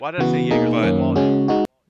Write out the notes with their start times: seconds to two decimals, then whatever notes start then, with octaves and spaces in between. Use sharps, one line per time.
0.18 C#3 E3 B3 F#4
0.51 B2 A#3 D#4 G#4
0.83 F#2 D#3 A#3 C#4
1.16 C#3 G#3 C#4 F#4
1.48 G#3 D#4 F#4